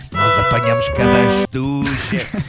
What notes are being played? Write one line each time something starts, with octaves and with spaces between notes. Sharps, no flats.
B4 E5
C#5
G3 B3